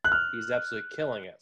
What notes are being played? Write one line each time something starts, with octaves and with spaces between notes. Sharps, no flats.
F#6
F6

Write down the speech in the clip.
He's absolutely killing it.